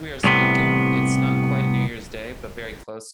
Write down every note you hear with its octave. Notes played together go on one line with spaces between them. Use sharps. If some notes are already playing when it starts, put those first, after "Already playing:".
C2 A2 C3 B3